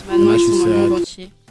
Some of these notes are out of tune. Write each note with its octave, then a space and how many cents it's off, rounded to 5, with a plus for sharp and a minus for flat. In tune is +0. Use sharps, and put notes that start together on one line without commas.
F4 -25